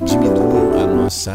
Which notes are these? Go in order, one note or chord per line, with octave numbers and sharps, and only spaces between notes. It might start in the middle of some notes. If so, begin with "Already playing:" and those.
Already playing: C4 E4
D4 F#4
G4 B4
F#4 A4
F#4 A4
E4 G4
E4 G4
B3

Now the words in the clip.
diminuam a nossa